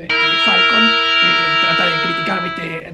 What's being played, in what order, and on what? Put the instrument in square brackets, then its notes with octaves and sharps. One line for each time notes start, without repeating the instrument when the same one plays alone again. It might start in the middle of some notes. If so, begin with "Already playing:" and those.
[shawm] E4 [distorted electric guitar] A#4